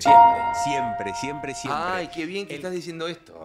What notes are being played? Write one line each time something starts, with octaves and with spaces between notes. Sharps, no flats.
F5 A#5